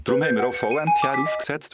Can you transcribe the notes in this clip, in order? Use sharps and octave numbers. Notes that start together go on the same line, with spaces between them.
B4
G6
F#5
C#7
D#7
G#5
D6
B6
D#5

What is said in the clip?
Darum haben wir auch VNTR aufgesetzt.